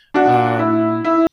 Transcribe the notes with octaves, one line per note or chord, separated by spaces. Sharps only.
D4 F#4
E4
E4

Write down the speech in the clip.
Ähm,